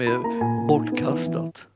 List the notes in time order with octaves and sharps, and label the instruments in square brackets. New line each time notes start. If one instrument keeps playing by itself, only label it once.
[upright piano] E4 B5
A#3 A#5
A#2 G#5
A#2
D#4
B3
E3
E3